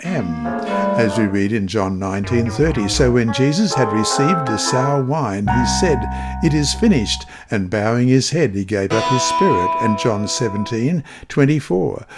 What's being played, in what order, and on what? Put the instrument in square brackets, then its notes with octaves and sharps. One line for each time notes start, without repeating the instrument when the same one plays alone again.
[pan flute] A#3
[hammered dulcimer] A2 C#3 F3
[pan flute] G3 [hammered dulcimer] B4 D5
[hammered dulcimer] A3 D4 D#5
[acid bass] F#2
A2
B1
G#2
B1
[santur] C#4
G#3 A4 G5
A3 C4 F#5
C4 G#5 E6
A3 E4 A5
[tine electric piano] C2 F#5 A#5
[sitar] E3 B3